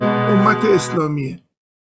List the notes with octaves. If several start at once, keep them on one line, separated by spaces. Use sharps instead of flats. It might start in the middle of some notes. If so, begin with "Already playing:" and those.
Already playing: B2 G#3 B3